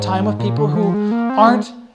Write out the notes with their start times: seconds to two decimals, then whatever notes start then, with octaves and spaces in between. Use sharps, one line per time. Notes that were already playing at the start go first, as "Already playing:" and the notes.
Already playing: G#2
0.39 A#2
0.58 D3
0.76 F3
0.94 G#3
1.11 A#3
1.30 C4
1.48 G#3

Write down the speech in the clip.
time with people who aren't